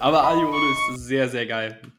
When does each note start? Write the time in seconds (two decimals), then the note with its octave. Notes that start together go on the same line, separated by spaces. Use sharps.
0.23 D#5 B5
0.53 C#6